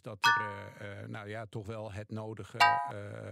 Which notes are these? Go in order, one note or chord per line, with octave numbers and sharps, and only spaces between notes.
A#5 D6 F#6 G#6 A6
F5 G#5 B5 D#6 G6 A#6